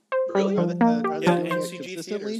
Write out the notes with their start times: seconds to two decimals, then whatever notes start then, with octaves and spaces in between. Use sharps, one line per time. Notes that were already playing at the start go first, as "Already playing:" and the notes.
0.12 C5
0.35 G3
0.58 F3
0.81 A#3
1.04 G4
1.27 F3
1.51 C5